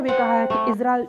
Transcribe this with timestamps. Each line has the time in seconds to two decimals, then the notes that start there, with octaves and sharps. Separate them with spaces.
0.08 C4 F#5
0.50 A3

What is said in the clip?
भी कहा है कि इसराइल